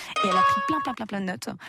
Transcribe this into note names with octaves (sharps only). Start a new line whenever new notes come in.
D#5
C#5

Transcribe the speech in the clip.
et elle a pris plein, plein, plein, plein de notes,